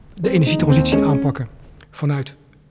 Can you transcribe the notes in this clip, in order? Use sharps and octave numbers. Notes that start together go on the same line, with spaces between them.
G#3 C4
G#3
D#4
D#2
C4
D#2
G#3 C#4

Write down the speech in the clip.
de energietransitie aanpakken vanuit